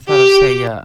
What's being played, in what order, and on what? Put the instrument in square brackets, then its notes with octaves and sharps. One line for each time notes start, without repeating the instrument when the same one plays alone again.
[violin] G4